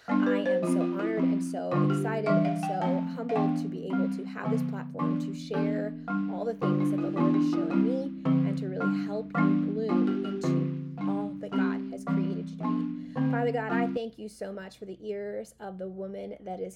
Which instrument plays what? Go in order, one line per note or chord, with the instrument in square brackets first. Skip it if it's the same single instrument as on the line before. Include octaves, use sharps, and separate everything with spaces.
[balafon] G3 B3 D4 D5
B4
C5
F3 C4 F4
F4
E4
F3 C4
D3 G3 D4 F4
G4
E3 G3 D4 E5
F5
G5
F3 A3 C4 A5
F5
E3 B3 D4 G5
G3 C4
D3 F3 B3
E3 B3 D4
E3 B3 D4 A4
G3 D4
D3 G3 D4 F4
D4
E4
E3 B3 D4 E4
D4
E4
G3 C4 E4
D3 F3 C4
G3 D4
E3 G3 B3 D4
G3 B3 D4 F4
G4
G4
D3 F3 C4 F4
G3 D4
G3 C4 G4
E3 G3 C4
F3 B3 D4
D3 A3 C4
G3 C4 F4